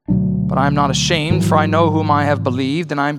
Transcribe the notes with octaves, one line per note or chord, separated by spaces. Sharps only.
D2 B2 F#3 D4
G#2 D#3 E3 F#3